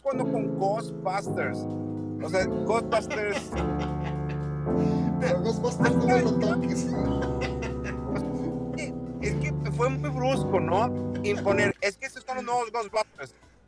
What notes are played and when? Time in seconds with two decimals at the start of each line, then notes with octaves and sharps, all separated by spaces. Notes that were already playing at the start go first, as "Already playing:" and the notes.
0.12 C#3 E3 A3 C4 F4
1.25 G#2 D#3 F#3 B3 D#4
2.38 D#2 D#3 F#3 A3 C4
3.52 D2 D3 F3
4.66 F2 D3 F3 A3
5.79 F2 C3 E3 G3 B3
6.93 C#2 B2 G3 B3
8.07 C3 E3 G#3 B3 D4
9.20 D2 D3 F3
10.34 G2 D#3 F#3 B3 D#4
11.47 A#2 F#3 A#3 D4 F4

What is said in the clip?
jugando con Ghostbusters. O sea, Ghostbusters. pero Ghostbusters no me lo toques. es que fue muy brusco, ¿no? Imponer, es que estos son los nuevos Ghostbusters.